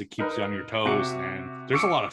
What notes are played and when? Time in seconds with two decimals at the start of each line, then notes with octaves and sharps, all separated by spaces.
0.19 D#4 A#4 B4
0.85 C3 F#4 E5 C#6 D6 C#7
1.73 C#6 D6 E6 C#7 D7